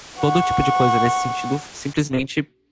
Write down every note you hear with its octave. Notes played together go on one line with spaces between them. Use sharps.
F#5 C#6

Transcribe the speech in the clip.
todo tipo de coisa nesse sentido simplesmente